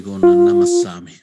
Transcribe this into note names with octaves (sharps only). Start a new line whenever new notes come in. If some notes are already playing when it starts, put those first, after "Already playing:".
F4